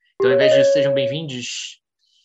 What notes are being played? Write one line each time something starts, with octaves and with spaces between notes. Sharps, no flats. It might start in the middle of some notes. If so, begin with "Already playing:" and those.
G4
C#5
D#5
C#5